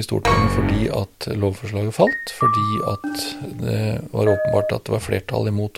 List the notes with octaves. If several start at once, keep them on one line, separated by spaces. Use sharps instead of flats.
F#1 A#3 C#6
A#6
D6
D4
D#5